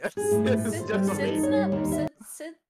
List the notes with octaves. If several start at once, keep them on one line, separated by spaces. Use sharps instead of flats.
G#4
A2
A4
C5
G3
A4
D#4
C#5
G3
D#2
E5